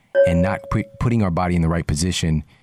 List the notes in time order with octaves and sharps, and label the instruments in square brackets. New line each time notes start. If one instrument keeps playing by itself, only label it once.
[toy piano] C#5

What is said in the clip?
and not putting our body in the right position